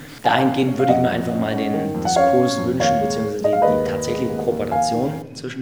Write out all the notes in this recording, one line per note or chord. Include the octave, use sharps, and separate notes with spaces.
D#3 F5 G#5
C#4
C#4
F5
F2 D#5 F#5
F2
C#4
C#4
D#3
F2
F#5
C#4 C#5 F5
C#4
F2
D#2 C#5 F5
G#3
G#3
G#3 D#5
F5
D#2 B4 D#5
D#2
G#3
D#2
D#2
D#2 F5 G#5
D#3